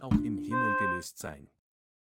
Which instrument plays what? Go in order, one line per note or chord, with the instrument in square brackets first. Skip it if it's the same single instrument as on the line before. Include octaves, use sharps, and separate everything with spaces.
[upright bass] D4 F4
[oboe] C5